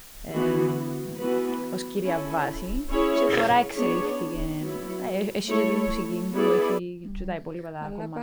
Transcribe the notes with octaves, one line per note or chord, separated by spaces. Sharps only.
E3 B3 F#4
E3 B3 F#4 B4
C#4 E4 A4
C#4 E4 G#4 C#5
B3 D4 G#4 C#5
F#3 B3 E4
A3 E4 A4 C#5
B3 E4 G#4 D5